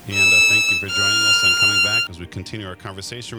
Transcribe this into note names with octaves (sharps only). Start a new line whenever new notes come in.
E6
F6